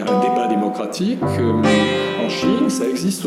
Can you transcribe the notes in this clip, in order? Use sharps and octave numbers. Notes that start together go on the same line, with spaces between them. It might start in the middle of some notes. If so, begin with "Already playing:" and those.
B3
G2 D3
F3 F4 G4
C4